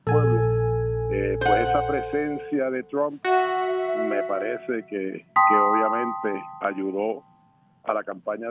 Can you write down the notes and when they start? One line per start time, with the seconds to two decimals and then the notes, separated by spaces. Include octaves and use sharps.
0.07 A#1 A4 G#5
1.41 C5 F#5
3.25 F#4 E5
5.36 G5 A5 C6 D#6 B6